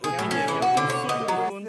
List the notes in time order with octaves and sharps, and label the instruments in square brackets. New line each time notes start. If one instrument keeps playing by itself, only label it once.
[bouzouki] G#4
A2
C#4
E3
F#4
D3
C#5
D#5
F#3